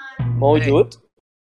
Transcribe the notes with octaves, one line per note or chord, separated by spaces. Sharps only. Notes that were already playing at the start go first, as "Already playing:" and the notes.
A1 A#2 B3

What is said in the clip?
موجود